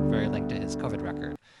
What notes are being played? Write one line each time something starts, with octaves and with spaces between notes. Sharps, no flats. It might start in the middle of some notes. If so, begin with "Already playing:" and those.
Already playing: D2 D3 G3 B3